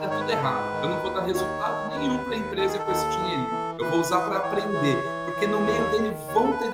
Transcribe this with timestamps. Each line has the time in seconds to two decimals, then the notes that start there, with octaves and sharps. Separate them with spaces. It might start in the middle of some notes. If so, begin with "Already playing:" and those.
Already playing: D#3
0.11 G#2 C#5
0.21 B4
0.31 A4
0.41 G#2 B4
0.72 D#3
1.03 D#2
1.34 D#3 C#5
1.65 D#3
1.91 C#5
1.96 D#2 B4
2.27 D#2
2.58 D#3 A4
2.68 G#4
2.79 A4
2.89 D#2
3.19 E3
3.50 E3
3.81 E3 B4
4.12 E3
4.32 B4
4.43 E3 C#5
4.74 E3
5.04 E3
5.36 E3
5.66 D#2
5.97 D#3
6.28 D#2 C#5
6.35 B4
6.44 A4
6.51 B4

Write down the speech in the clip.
dar tudo errado, eu não vou dar resultado nenhum para a empresa com esse dinheirinho, eu vou usar para aprender, porque no meio dele vão ter